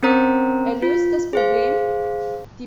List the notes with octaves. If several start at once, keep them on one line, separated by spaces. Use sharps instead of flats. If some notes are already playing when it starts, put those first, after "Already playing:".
C4 C#4 A#4 C5 A#5
F4
G#4 C5 F5